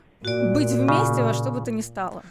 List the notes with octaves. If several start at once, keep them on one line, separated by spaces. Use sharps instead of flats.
A#2 F#4 D5
C#3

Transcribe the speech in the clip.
быть вместе во что бы то ни стало.